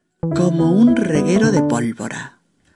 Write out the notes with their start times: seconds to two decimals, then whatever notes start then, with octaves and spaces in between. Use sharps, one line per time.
0.23 E3
0.31 D3 E4
0.59 B3
0.87 E4
1.15 G3 B3
1.36 A3
1.43 D3
1.57 D4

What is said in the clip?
Como un reguero de pólvora.